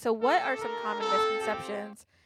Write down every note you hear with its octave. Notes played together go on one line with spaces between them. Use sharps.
A3 D4 G4 A4
A#4
C4 F4 A4
G4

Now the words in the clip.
So, what are some common misconceptions